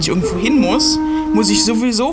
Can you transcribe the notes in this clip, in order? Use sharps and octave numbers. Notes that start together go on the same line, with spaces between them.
A4
G4
F4
D#4
C4
D#4